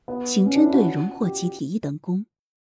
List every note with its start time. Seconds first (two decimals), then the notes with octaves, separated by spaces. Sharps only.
0.08 B3
0.46 C#4
0.55 D4
0.65 E4
0.73 F#4
1.21 G4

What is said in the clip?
刑侦队荣获集体一等功。